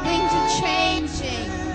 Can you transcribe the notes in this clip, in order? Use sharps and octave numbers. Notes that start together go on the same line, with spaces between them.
A4
F#4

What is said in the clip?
Things are changing.